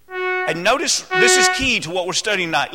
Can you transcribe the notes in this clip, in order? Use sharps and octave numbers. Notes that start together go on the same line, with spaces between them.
F#4
F#4